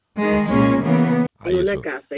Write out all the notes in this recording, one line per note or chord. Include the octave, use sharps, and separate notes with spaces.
D#3 G#3
A#2 G#3 A#3 C#4
C#3 E3 A#3 B3